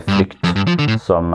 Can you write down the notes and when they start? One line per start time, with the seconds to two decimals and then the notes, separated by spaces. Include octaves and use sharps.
0.08 G2
0.44 F2
0.56 G2
0.67 F3
0.79 D3
0.88 A2